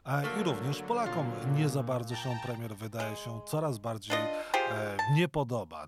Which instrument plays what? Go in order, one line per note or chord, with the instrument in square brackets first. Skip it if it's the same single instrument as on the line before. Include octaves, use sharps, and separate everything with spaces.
[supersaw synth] D3 F#3 [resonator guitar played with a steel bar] A3 A#3
[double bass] A#2 [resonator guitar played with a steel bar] F4
[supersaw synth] G5 A5 A#5
[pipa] G#3
D4 F4 D#5
F4 G4 G#4 C5
A5